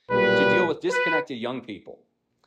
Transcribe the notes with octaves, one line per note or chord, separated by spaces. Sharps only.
B1 A#2 G3 B4
B4